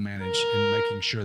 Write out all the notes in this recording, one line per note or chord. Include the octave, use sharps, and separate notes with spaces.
A#4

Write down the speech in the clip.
manage and making sure